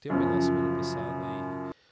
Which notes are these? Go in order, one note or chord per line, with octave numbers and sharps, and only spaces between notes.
F#2 C#3 F3